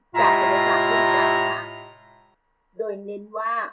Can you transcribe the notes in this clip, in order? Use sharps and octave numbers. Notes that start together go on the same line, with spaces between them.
A2 C3 G#3 F4 E5 A#5